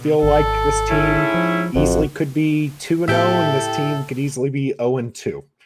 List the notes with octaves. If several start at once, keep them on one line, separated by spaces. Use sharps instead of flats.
G#1 A4
G#2 C#4 E4
F3
A1 F2 F#4
A2 B3 E4 G4 A4 E5 G5